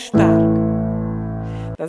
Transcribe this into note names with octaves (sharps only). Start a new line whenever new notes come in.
A1 A2 E3 A3